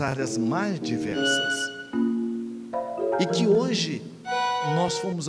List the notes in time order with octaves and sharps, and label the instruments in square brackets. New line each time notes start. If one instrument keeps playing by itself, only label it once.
[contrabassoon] A2
D#2
[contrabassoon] C#3 [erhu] F#6
[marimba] A#3 C#4 F4
C5 D5 E5 F5 B5
F4 G4 A4 C#5
G4 F5 G#5 A#5 F6 G6
E3 F3 G4 A#4
A3
[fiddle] B4 F#5
A#4